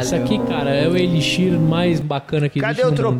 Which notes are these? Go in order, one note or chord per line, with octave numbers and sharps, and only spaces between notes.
B2 C#4
C4
B3
A#3 C4
C3 C4 D4
D#3
A#2 C4 D4
F3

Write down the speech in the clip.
Isso aqui, cara, é o elixir mais bacana que Cadê existe o no mundo.